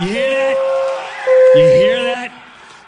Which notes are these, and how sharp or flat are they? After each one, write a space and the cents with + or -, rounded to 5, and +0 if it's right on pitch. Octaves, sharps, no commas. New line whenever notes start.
C5 +40
C5 -25